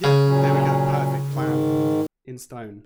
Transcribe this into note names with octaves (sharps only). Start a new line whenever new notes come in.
C#3
A#2 F#3 C#4
G#2 D#3